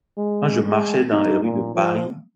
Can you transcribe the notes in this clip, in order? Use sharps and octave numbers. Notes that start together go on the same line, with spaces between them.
G#3
G#3
D#4
A#2
F3